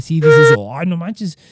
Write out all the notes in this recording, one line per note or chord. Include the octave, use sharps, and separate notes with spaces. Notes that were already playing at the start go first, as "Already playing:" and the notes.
A#4